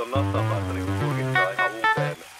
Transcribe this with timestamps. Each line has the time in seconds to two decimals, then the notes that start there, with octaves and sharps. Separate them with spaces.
0.15 G2
0.34 G2
0.39 A2
0.57 G2
0.63 F#2
0.87 G2
1.01 D3
1.11 C3
1.35 F#4
1.59 F#4
1.84 A4
1.97 D3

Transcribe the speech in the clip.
on nassaa päästä niin kuin kurkistaa ihan uuteen